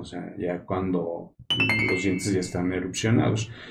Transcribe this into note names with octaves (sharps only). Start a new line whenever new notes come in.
F#7
E7
C7
C#7
C7